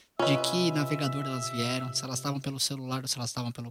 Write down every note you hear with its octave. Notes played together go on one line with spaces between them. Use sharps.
C3 C#4 F4 B4 D#5 E5